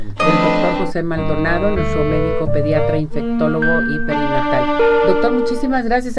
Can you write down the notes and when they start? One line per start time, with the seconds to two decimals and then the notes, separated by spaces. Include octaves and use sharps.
0.20 F3 A3 C4 D4 B4 D#5
1.17 G#1 D#3 G3 C#4
1.76 D2 D3 G3 A3 A4
2.08 A#1 B4
2.46 G#2 C#3 G#3 D5
2.76 A#3
3.14 A#3
3.62 G6
4.08 D4
4.79 A#4